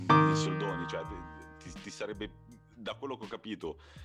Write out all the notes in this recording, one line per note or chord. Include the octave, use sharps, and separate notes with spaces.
D#3 D6